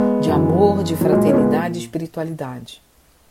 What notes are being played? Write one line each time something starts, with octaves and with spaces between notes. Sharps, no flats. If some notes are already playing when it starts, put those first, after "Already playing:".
Already playing: G#3 B3
F#2 E3
F#3
A#2 G#3
C#4
G#3 B3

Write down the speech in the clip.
de amor, de fraternidade e espiritualidade.